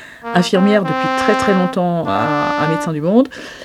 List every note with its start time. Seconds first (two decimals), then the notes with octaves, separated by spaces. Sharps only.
0.24 A#3
0.54 C4
0.85 C4
2.07 D4